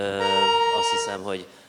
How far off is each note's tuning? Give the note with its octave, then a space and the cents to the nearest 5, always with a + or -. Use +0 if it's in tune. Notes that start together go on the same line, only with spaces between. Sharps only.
A#4 -20 A#5 +10